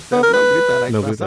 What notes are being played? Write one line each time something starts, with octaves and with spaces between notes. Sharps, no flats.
B3
A#4
B4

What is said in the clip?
servo não gritará em não praça,